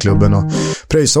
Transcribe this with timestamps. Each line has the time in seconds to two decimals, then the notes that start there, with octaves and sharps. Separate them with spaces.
0.08 D#3
0.52 G3 C4 D#4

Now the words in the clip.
klubben och pröjsa